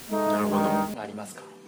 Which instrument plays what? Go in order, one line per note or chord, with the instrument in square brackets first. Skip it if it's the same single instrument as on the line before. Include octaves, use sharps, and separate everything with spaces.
[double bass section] G#3 [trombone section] A3 D#4
[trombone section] G2 D#3